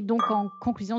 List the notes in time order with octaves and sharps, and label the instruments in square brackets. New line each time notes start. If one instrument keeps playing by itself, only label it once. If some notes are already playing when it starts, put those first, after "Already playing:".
[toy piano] D6